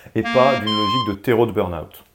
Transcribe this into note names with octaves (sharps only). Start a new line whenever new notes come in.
A#3
C6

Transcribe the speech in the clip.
et pas d'une logique de terreau de burn-out.